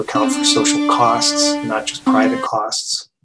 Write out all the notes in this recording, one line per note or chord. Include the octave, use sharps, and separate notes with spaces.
D4
C4
D4
C4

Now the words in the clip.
account for social costs, not just private costs,